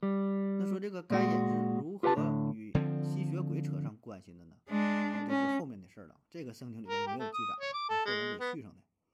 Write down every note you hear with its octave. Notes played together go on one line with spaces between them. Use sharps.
G3
A#2 G#3 F#4
F4 G4 B4 F#5 A5
A2 D3
D3 F3 C4
G#3 D4
C#4
A#4
G4
A3
D#6
C#5
D6
A4
G#3
B3